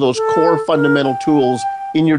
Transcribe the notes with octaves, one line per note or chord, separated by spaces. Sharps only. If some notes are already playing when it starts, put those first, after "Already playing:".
A4
A#4
G5